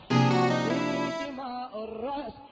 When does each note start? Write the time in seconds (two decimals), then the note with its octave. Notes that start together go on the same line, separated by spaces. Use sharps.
0.10 C3 F3 A#3 D4 G#4
0.31 F#4
0.50 D#4
0.70 E4